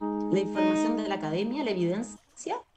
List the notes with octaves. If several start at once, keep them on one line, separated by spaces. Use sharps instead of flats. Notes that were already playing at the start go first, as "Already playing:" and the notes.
Already playing: G#3 D#4 G#4
D#4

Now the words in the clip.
la información de la academia, la evidencia,